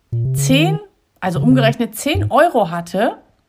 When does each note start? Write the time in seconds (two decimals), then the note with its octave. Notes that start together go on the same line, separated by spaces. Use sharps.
0.12 A#2
0.25 C3
0.38 C#3
0.50 D#3
1.36 C#3
1.43 D#3
1.50 C#3
2.15 F#2
2.21 G#2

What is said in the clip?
zehn, also umgerechnet zehn Euro hatte.